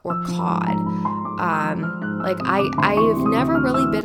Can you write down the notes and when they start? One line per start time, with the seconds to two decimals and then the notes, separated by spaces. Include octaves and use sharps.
0.10 F3 E6
0.28 F3
0.39 B5
0.47 G#2
0.67 G#2 A#5
0.86 F3 B5
1.05 F3 C6
1.25 G#2 D6
1.44 G#2
1.53 E6
1.63 F3
1.82 F3 F6
2.02 G#2 F#6
2.20 G#2 E6
2.40 C3 D#6
2.59 D2 D6
2.78 D2 C6
2.97 E3 C#6
3.17 C3
3.26 D#6
3.36 D2
3.55 D2 F6
3.74 E3 E6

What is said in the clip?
or cod. Um, like I I've never really been